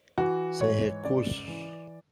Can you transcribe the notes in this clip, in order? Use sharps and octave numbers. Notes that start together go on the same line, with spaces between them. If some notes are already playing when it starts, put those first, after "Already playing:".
E3 F#4
G#2 C#5
C#3 D5
E3